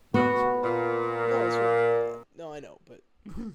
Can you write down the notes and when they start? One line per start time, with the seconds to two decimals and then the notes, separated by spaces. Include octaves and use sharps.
0.14 B3 F#4
0.64 A#2